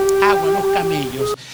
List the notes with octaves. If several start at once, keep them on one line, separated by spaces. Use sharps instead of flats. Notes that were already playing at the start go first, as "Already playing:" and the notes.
Already playing: G4
G#4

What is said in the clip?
agua a los camellos.